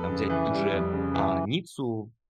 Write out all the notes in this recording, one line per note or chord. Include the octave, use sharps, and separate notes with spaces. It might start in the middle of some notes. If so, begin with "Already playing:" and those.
Already playing: F2 A4 B4
C#3
E3
G3
F2
C#3
E3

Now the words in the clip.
Там взять ту же э, Ниццу,